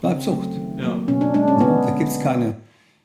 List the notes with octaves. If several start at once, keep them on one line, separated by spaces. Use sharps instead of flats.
C#3 C4
F#3 A3
D#3
F#3 A#3
B2 C#4
D4
G#3 D4
C#4
D3 B3